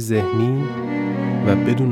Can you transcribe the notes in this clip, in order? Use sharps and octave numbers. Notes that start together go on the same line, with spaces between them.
F#4
B2 G3 A#3 F#4
D4
C#4
D4